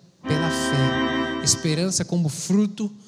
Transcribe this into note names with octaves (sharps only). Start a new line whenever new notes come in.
D#2 C4 E4 G4 G6 A#6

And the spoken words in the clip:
pela fé, esperança como fruto